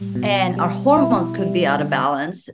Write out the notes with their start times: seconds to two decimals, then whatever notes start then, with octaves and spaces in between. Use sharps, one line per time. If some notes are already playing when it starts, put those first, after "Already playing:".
Already playing: A2 G3
0.15 B2
0.57 G3
0.97 B2 E4
1.38 G3
1.79 D3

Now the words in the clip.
and our hormones could be out of balance.